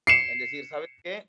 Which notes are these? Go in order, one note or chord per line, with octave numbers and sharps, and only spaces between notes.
C7 C#7 E7